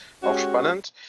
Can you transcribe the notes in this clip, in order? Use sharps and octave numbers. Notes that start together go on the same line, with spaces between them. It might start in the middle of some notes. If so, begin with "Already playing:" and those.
G#3 C#4 F#4 G4 C#5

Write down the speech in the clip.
auch spannend.